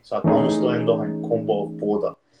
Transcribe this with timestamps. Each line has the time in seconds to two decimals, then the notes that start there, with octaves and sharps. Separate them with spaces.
0.24 E3 A3 C#4 D#4 G#4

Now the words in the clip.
Så att man måste ändå ha en kombo av båda.